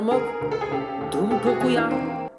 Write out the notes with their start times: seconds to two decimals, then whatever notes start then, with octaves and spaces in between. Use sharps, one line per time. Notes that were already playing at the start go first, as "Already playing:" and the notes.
0.11 D3 G#4 A#4
0.41 D2 A#4
0.51 A4
0.61 G#4
0.71 C#3 G4 A4
1.01 D#2
1.31 B2 G4 A4
1.46 F#4 G#4
1.61 E2 F#4 G#4
1.76 D4 E4
1.90 D#3 A#3 C4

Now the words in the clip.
मग धूम ठोकूया.